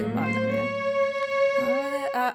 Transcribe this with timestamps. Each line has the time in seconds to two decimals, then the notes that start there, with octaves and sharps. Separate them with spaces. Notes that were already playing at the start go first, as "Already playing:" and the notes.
Already playing: A2 F#3 A#3
0.20 C5
0.52 C#5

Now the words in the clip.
wyjebane, nie? Ale, a,